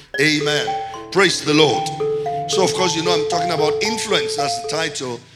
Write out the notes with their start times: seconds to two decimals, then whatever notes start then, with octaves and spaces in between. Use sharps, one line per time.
0.14 D5
0.41 A4
0.67 G5
0.94 C6
1.20 D5
1.46 A4
1.73 G5
2.00 A4
2.26 F5
2.53 A4
2.79 A5
3.06 A4
3.32 F5
3.58 A4
3.85 A5
4.11 A4
4.38 F5
4.64 A4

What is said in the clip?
Amen. Praise the Lord. So, of course, you know, I'm talking about influence. That's the title